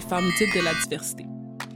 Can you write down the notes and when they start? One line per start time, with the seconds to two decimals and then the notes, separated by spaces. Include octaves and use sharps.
0.16 D6 D#6 A#6 C#7 G7
0.30 B6 C7
0.44 B6 D#7
0.60 C#6 D#6 F#6 G6 C7 F#7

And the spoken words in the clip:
femmes dites de la diversité.